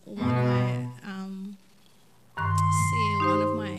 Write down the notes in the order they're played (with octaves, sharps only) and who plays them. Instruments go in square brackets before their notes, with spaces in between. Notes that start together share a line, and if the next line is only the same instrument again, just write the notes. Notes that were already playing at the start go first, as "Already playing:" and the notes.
[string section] B2
[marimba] G2 D#3 C#6 [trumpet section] C6
[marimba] D#4 G4 C5